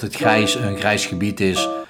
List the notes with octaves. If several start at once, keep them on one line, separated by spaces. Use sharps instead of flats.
D4 D#4 B4 E5 D6
E4 C#5 D#5 F5 D6